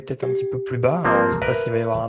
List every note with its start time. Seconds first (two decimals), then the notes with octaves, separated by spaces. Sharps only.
0.23 G4
1.05 F3 A#3 C4
1.42 A#4 B4 E5